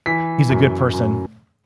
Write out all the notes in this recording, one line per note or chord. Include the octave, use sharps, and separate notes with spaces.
E3 B6
F#2
F#2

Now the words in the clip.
He's a good person,